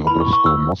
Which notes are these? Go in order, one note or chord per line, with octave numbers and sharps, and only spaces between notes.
E4 B4 B5
C#6
C#6
E6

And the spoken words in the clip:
obrovskou moc,